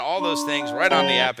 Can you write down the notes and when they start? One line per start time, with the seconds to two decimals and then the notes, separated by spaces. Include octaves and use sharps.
0.19 D4 A#5 C6 C#6
0.61 F#5 F#6
0.91 C#3 F#3 A#5 G6